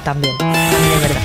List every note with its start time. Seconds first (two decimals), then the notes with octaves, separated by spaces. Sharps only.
0.24 C6
0.40 E3
0.54 A5
0.72 G4
0.83 D6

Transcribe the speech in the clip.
también. También es verdad.